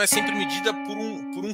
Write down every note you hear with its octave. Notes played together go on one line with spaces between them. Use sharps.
C#4 D5 A5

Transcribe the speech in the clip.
é sempre medida por um, por um